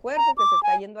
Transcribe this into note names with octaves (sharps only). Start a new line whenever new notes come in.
A#5
D6
G#5